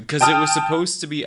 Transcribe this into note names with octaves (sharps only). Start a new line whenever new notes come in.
G5 A5 D#6 F6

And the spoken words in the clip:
Because it was supposed to be.